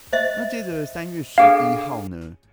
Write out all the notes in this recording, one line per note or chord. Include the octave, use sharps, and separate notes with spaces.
C5 D#5 E5
D4 G#4 A4 F5